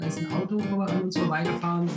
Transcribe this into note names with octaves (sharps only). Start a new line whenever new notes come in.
C3 D#3 G3 D4
D#4
C3 D#3 G3
C3 D#3 G3
C3 D#3 G3 D4
F2 C#3 F3 A#3 D#4
F2 C#3 F3 A#3 G#4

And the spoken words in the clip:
als ein Auto vor, an uns vorbeigefahren,